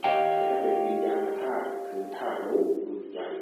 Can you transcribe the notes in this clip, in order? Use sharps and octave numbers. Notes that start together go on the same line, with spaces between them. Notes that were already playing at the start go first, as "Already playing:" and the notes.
G4 C#5 D#5 F5 G5